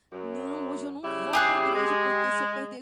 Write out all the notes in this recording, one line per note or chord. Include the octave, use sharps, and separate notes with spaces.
F#2
C#3 G3 E4
G4 G#4 F#6
G#3